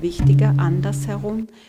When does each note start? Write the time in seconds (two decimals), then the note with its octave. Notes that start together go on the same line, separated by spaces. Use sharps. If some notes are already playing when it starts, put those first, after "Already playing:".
0.19 C#3 D4